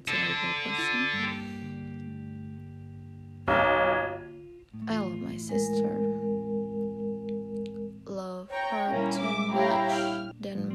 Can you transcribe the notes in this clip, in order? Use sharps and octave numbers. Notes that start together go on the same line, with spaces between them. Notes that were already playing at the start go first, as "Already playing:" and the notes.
D4 A4
B1 C#5
G#3 A#4
C#5 G5 A#5 C#6
A#3 C#4 E4 A#5
E5 D6
E4 G4 C#5 F5 G5 A#5
F6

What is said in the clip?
terrible person. I love my sister. Love her too much, then